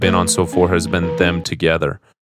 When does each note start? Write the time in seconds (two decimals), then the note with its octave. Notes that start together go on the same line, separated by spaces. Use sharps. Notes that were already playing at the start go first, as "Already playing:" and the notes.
0.01 A3 B4
0.18 E3
0.35 E3
0.53 C#4
0.69 A3
0.86 E3
1.03 E3
1.20 C#4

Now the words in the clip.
been on so far has been them together.